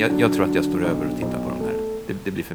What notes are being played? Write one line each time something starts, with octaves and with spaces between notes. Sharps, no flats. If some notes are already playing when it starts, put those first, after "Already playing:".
Already playing: D3
F#3 D4
D3
B1
B1
A3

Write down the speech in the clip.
jag, jag tror att jag står över och tittar på dem där. Det, det blir för